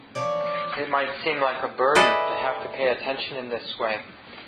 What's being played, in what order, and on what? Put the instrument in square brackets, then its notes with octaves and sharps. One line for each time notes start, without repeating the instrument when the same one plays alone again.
[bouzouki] E3 F3 C#5 D5
[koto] E4 G#4 A4 B4 D5 D#5